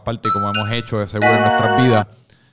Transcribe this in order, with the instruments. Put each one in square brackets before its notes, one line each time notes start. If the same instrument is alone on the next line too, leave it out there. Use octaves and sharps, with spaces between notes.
[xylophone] E6
F#6 D#7 F7
[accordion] A#3 F#4 F#6 [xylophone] D#5 G#5 B6